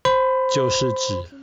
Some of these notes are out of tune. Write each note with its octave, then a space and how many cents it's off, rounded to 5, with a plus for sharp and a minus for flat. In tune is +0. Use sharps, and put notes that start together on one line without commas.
C5 +0 B5 +20